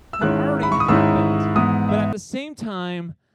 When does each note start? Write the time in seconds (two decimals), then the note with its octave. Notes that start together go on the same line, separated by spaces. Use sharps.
0.13 E6
0.21 G#2 D#3 G#3 C#4 E4 F#6
0.63 B5
0.72 C#6
0.80 D#6
0.88 G#2 D#3 G#3 C#4 E4 E6
1.56 G#2 E3 B3 D#6
1.89 E5